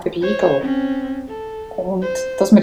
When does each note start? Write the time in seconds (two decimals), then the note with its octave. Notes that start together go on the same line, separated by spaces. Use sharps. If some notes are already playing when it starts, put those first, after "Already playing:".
0.22 C5 C#5
0.59 C4 C#4
1.28 A4
2.02 C5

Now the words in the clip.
vorbeigeht. Und dass man